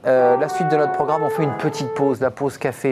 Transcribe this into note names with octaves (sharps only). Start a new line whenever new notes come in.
A2 F3 A#3 G4
F#4
C#3 F3 A3
A4
C3 E3 G#3 B3 G#4
A4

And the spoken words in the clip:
Euh, la suite de notre programme, on fait une petite pause, la pause café.